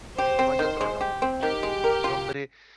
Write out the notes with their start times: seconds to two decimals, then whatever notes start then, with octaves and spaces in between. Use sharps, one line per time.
0.18 G4 C5
0.39 C4
0.59 D#3
0.81 G#3
1.01 G4
1.22 C4
1.42 D#3 G4
1.63 G#3
1.84 A#4
2.04 F4